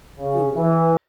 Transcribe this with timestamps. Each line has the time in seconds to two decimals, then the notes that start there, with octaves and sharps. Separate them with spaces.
0.18 C#3
0.54 E3